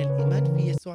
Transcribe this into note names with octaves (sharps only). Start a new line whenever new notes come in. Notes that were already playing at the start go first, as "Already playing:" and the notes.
Already playing: C#3 C#5
B4
C#3 A#4
E3